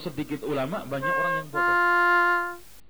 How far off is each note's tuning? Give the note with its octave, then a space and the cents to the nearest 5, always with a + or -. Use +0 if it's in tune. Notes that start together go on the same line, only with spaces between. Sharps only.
C5 +40
F4 +0